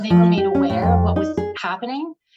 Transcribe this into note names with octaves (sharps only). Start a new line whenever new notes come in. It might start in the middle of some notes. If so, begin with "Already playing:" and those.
F3
G4
C#4
A2
F2
D#4
G#4